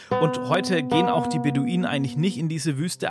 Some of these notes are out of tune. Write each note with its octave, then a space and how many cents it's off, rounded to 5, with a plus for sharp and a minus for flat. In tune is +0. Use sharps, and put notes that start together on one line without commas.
B3 +30
B3 -45